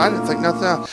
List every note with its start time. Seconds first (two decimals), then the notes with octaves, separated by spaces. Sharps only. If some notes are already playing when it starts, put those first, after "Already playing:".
Already playing: A#2 A3 A#3 C#4 D4 E4 F4 A4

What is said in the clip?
I didn't think nothing else.